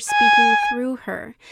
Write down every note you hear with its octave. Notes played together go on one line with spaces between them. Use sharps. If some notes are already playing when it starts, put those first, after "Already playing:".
G#5